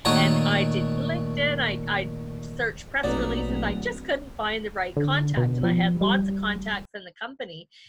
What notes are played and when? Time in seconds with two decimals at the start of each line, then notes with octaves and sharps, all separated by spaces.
0.05 A#2 D#3 A3 F#4 C#5 D#6
3.03 F1 A#1 B2 F#3 A#3 B3 D#4 D5
3.47 D1
4.97 D3
5.37 B2
5.63 F3
6.01 G3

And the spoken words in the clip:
And I did LinkedIn, I, I searched press releases. I just couldn't find the right contact. And I had lots of contacts in the company.